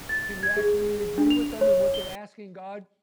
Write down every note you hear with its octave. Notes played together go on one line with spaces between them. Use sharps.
A6
G#6
G#4
D4
F7
C#5
G7